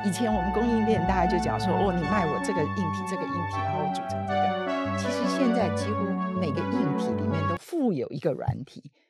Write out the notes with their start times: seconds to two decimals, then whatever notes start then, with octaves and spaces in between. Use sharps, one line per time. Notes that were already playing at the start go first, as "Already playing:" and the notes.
Already playing: A2 F#5 A5
0.12 F#3
0.32 B1
0.50 A3
0.69 A2
0.88 F#3
1.06 B1
1.25 A3
1.44 A2
1.63 F#3
1.82 B1
2.01 G2 A5 C#6
2.20 F#3
2.39 C#4
2.58 G2
2.76 G2
2.95 F#3
3.14 C#4
3.33 G2
3.52 G2 E5 G5
3.72 F#3
3.90 C#4
4.09 G2
4.27 G2 D5 F#5
4.46 F#3
4.66 C#4 C#5 E5
4.85 G2
4.92 E5
5.03 C#4 B4 D5
5.22 F#3 C#5 E5
5.41 A3 D5 F#5
5.60 G2 B4 D5
5.79 C#4 C#5
5.98 F#3
6.17 A3 C#5
6.36 G2
6.54 C#4 B4
6.73 F#3
6.92 A3
7.11 G2
7.30 C#4 C#5